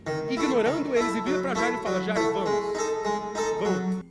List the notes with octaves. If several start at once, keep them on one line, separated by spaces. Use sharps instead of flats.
D#3
A3 E4
D#3
A3 E4
F#3
A3 E4
F#3
A3 E4
G#3
D#4 A4
G#3
D#4 A4
F#3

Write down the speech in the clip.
ignorando eles, e vira para Jairo e fala: Jairo, vamos. Vamos.